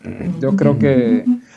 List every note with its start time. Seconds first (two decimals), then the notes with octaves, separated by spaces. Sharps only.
0.24 F3
0.31 E3
0.47 G3
0.62 A3
0.79 A3
0.94 B3
1.05 A3
1.09 B3
1.26 B3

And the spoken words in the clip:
yo creo que